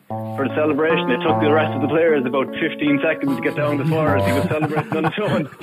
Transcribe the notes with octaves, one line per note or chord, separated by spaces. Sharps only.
A2
C#4
F3
A2
F4
A3
C#4
C#4
E3
E3
G2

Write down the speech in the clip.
for the celebration, it took the rest of the players about 15 seconds to get down to Suarez. He was celebrating on his own.